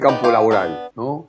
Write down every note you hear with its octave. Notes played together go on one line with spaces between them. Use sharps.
B3 D#4 G4 B4 D5
F4 G4 F5
B3 D4 F#5 B5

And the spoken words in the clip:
campo laboral, ¿no?